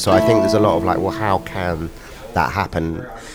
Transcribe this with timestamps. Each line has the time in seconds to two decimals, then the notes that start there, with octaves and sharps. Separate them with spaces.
0.07 A3 E4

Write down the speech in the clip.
So I think there's a lot of like, well, how can that happen?